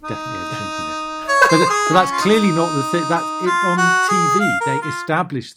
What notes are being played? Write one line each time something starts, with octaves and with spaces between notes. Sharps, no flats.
D#4
C#5
C5
G#4
C#4
F4
D#4
D#4
F4
F#4
G#4
F5
A#4
F4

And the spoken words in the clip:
definitely overthinking this, but but that's clearly not the thing. That's it on TV. They established